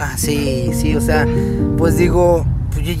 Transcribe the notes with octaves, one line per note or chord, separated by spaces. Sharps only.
A#3
C5
A#3
A#3
A#4
G3
D4
G3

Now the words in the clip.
Ah, sí, sí, o sea, pues digo, pues